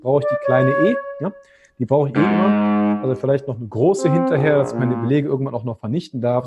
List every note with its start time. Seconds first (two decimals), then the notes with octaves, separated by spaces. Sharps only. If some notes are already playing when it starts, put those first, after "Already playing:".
0.22 D5
0.44 C#5
2.16 G#2
3.99 C4
4.32 A#1
4.72 A#2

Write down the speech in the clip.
brauche ich die kleine E, ja, die brauche ich eh immer. Also vielleicht noch eine große hinterher, dass ich meine Belege irgendwann auch noch vernichten darf.